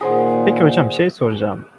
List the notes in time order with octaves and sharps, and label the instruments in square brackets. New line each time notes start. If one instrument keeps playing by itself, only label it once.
[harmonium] A#2 D#3 [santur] G#4 C5 F#5